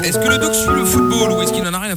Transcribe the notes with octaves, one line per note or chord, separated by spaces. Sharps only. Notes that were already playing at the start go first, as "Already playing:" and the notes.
Already playing: F#6
A3
F6
A3
F#3 D#6
B2
A3
A3